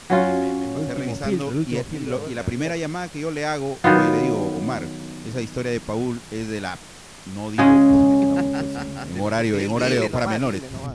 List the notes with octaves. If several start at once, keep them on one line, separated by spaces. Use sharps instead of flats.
F#3 C#4 F4
D#3 F#3 B3 F4
C#3 G#3 C#4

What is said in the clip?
y me, pasé revisando. filtro, y, último y filtro. lo- y la primera llamada que yo le hago, oye, le digo, Omar, esa historia de Paul es de la... No digo porque estamos pues en, en horario, en horario para menores